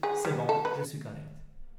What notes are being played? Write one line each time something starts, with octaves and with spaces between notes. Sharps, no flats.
G#4
G3
A4
B4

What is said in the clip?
c'est bon, je suis correct.